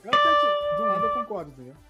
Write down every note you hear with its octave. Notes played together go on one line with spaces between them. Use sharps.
D5